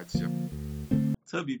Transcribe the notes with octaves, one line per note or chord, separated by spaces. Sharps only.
D3 F3 A#3
D2
D3 A3 C4